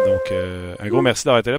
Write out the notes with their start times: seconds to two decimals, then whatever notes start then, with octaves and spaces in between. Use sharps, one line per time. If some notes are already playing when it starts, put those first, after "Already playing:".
Already playing: C5
0.89 F4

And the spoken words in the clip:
Donc, euh, un gros merci d'avoir été là.